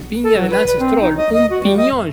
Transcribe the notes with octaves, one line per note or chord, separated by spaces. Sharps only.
A4
F#3
B4
B4
C4
D#4
D#5
D#5
F#4
G3
D#5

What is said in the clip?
piña de Lance Stroll, un piñón,